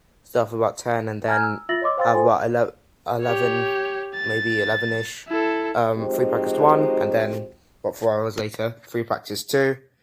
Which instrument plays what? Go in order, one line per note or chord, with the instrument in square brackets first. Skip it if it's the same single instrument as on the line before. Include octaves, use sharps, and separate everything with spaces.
[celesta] G#5 A#5 F6 G6 G#6
E6
F4 E5 E6 A6 A#6 F#7
C#5 D#5 C6 D6 E6
C5 F5 G5 C6 E6 A6
F4 A4 C5 G#5 C6
[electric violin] G4 C#5
A6
E4 A4
[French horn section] F3 G#3 C4 D#4 F#4 G4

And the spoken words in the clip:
stuff about 10 and then have about 11, 11 maybe 11 ish, um, free practice 1, and then about four hours later, free practice 2.